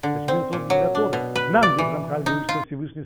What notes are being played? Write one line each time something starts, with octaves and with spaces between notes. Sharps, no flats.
D3
C4
A#2
F#3
D4
B2
B4
D5
E3
D#4
F4